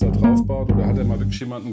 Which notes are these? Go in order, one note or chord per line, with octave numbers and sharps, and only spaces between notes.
G#1 G2
A#3
G#1 G2